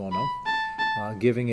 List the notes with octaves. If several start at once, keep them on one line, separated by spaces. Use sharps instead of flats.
B5
A5
A5